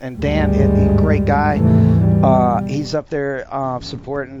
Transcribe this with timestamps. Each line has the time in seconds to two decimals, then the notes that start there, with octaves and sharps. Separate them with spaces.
0.16 G#1 D2 G2 G3 G#3
1.52 D#2 G#2 C3 E3 A3
2.00 B2 G3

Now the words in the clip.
And Dan, it, he great guy. Uh, he's up there uh, supporting.